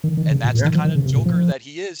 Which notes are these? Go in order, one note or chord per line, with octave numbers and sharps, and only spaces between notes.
D#3
D#3
C#3
A#2
A#2
D#3
F3
D#3
C#3
C3
A#2
F3